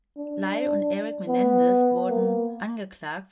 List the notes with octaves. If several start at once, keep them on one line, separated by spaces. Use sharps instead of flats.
D4
B3
A#3